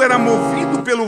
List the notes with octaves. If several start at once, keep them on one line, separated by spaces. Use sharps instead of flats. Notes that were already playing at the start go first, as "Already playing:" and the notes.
C#3 E3 A#3 C#4 G4 G#4